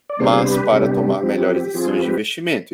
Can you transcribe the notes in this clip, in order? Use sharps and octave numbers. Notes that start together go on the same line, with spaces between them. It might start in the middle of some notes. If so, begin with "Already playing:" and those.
D5
C3 G3 B3 D4 G#4 C5
G4 B4
C3 G3 B3 D4 G4
G4
F3 C4
F3 C4 F4 G#4
G4 B4